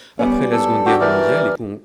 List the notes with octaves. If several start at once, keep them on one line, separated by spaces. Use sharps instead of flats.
G3 B3 C#4
A4
D4 F#4 G4 G5
E3 A#4 D5